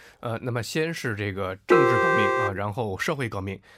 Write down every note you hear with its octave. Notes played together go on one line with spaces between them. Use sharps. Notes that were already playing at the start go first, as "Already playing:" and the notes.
F4 G4 A#4 C5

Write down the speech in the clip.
呃，那么先是这个政治革命啊，然后社会革命，